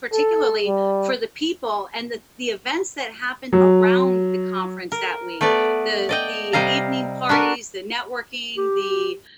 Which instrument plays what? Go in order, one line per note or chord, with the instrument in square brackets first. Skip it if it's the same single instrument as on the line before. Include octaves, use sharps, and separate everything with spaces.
[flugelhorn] A4
G3
[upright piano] F#3
[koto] A#4
A3 B3 B4 D5
D5 D#5 G5
C3 G3 D#5 F5 A#5
D4 F#4 A#4
[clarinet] G4